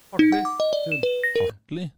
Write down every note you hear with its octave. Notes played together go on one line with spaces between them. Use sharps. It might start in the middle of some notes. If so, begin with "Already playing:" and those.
D#4
F#5
D6
D#5
D5
E7
B4
A#6
A#4